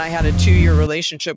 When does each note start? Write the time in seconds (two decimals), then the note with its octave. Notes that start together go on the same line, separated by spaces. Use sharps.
0.20 F2
0.55 E2